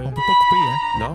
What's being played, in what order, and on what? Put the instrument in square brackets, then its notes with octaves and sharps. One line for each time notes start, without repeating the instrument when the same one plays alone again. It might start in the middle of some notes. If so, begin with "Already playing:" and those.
[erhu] B5
A#5